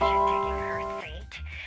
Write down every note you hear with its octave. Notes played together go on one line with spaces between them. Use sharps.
G3 E5 C6